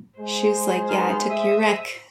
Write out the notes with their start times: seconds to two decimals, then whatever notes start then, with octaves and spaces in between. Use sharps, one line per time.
0.19 G#3 C5
0.89 B3 D#4 F6
1.30 E5 D#6 E6